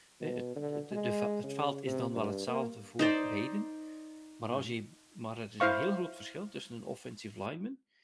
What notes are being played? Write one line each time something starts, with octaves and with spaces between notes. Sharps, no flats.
B2
D3
G#3
C#3
C3
G2
A#3
D#4 C5 D5
E4 C5 F5 C#6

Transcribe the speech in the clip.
Het, de, de- het veld is dan wel hetzelfde voor beiden. Maar, als je, maar er is een heel groot verschil tussen een offensive lineman,